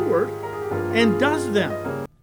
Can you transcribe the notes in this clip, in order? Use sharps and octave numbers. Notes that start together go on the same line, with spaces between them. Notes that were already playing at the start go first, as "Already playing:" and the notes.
Already playing: G#2 D#3 G#3 F4 G4 G#4
A#4
G#4
G4
G2 F3 A#3 F4
F4
G#4
F4
D#5
D#5
C#3 G3 A#3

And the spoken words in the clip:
word, and does them,